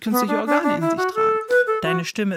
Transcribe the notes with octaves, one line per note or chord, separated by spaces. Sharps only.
B3
D4
D4
D4
E4
F#4
A4
B4
A4
F#4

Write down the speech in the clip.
künstliche Organe in sich tragen. Deine Stimme